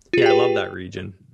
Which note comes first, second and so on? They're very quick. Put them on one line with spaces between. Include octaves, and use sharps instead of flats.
F4 G#4 G4 G5 B4